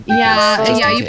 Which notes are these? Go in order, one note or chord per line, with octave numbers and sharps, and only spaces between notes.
G5
D#5
A3
D5